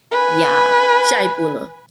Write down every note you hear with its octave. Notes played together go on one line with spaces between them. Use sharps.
B4 G#5